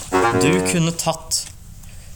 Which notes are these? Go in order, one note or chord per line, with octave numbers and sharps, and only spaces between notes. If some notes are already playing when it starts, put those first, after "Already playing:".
F#2
A#2
F#2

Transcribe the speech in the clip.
du kunne tatt